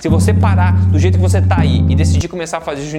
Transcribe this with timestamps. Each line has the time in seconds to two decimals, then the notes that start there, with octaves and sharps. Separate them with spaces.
0.08 F#2 F3 G#3 C4
1.57 F2 D#3 G#3 C4